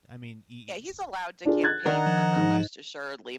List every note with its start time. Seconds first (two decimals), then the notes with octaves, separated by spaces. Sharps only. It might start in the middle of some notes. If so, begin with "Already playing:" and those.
1.45 D4 F4 G#4
1.64 F#6 G#6 A6
1.86 D#3 D4 A#4 D#5 F#5 A#5
2.07 F3
2.36 G#2